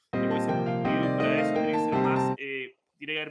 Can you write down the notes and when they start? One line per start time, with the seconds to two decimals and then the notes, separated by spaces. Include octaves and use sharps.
0.13 A#2 G3 C4 D#5
0.31 A5
0.48 C3 F3 A#3 G5
0.66 F5
0.84 C3 D#3 G3 C4 D#5
1.03 D5
1.20 D#3 A3 C4 D#5
1.38 F5
1.56 D#3 A#3 G5
1.73 A5
1.92 C3 G3 C4 A5
2.04 A#5
2.16 A5